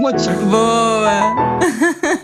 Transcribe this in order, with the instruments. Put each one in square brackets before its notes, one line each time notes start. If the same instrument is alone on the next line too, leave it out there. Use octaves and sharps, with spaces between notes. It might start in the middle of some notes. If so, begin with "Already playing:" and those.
Already playing: [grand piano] E5
[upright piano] E2 E3 A3 F#4
[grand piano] A5
B5
[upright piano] E1 E2 B2 B3 [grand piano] A5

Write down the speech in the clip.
motivo. Boa!